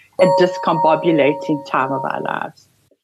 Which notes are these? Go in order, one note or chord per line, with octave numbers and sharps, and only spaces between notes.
C#5 A#5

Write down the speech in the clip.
a discombobulating time of our lives.